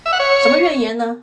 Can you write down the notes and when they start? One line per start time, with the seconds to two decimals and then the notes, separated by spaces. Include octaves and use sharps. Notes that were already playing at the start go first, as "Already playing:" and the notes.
0.06 E5
0.13 F#5
0.20 C#5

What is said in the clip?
什么怨言呢？